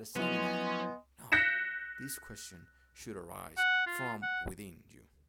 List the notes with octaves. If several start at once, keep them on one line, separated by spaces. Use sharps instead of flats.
F3 F#3 B3 C#4 E4 D#5 G#5 C6
F#6 G6 A#6 B6 C#7 E7
F#5
F4
F#5